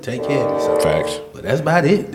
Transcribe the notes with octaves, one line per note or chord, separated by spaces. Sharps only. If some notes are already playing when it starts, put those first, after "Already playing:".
D#2 A4 D5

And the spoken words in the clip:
Take care of me. So. Facts. But that's about it.